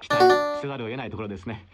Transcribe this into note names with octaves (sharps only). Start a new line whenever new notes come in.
D4
F#4
D4